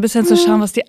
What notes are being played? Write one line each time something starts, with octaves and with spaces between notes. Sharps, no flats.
F4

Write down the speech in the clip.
bisschen zu schauen, was die